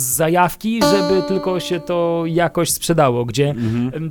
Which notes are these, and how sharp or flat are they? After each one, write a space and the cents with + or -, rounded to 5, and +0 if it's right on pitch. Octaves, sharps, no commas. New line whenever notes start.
D4 -15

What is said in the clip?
zajawki, żeby tylko się to jakoś sprzedało, gdzie Mhm.